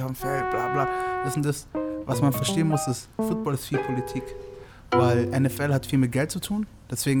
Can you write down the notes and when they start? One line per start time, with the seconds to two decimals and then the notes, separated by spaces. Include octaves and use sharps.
0.23 F#4
1.75 D#4 C5
2.11 A#2 B4
2.34 C2 A2 D#5 C#6
2.48 G3
2.70 D#5 G5 D#6
3.19 A3
3.74 G4 G#4 B4 G#5
4.92 G2 B3 F4 B4 F#5 E6